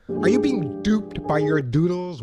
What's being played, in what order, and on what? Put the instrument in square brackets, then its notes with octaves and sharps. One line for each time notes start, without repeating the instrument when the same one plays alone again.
[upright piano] G2 F3 G#3 G4
G#4
G4
G#4